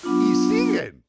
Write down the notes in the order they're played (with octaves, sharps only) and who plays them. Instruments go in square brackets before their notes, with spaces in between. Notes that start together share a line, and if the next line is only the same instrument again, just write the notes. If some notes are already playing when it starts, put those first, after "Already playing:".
[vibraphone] F#3 B3 D4 F4